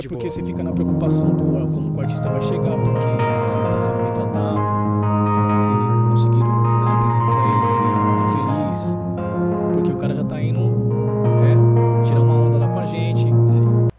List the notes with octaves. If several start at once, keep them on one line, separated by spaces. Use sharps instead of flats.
F2 A#4
F2
F2
F2
D#3
D#3
F2
D#3
C2
G#3
A#2
F5
C2
D#5
C2 G#4 C5
G#3
A#4
C2
A#4
A#2
C5
A#3 A#4 D#5
G#2
A#4 D#5
A#3
C5 F5
G#2
D#5
F3 C5 F5
A#3
A#3
G#2
G#2 D#5 G#5
G#2
G#5 C6
G#2
G#2
G#2 A#5 D#6
G#3
A#5 D#6
G#2
G#3 A#5 D#6
A#2
A#2
A#2
A#2
G#3 G#5 C6
A#2
A#5 D#6
G#3
G#5 C6
A#2
G#2 A#5
C6
A#3 A#5
G#2 C6
A#5
A#3 C6
A#5
G#2
C6
G#2 A#5
C6
F3 F5 A#5
G#2
F2 D#5 G#5
F3
F3
F2
G#3 C5 F5
F3
G#3
F3
C2
C2
G#3
A#2
A#2 G#4
C2
G#3 A#4
G#3
A#2 A#4 D#5
A#2
A#3
A#3
A#2
A#2
A#3
C2
F3 D#5 G#5
G#3
A#2
A#2
A#2
A#2
G#3